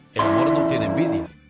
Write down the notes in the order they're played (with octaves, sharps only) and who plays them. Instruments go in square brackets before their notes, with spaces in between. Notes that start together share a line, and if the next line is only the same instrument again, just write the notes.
[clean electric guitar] C#3 E3 E4 D5 C6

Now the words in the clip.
el amor no tiene envidia.